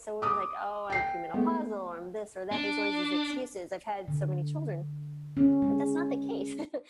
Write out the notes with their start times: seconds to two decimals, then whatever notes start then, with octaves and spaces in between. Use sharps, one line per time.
0.22 D6 D#6
0.90 G5 C7
1.34 G#3 A3 B3
2.52 D4
4.08 D3
5.37 C#4
5.62 G#3